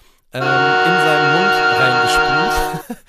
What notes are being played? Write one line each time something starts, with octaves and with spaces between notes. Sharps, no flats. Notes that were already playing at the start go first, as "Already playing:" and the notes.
D#3 F#4 F6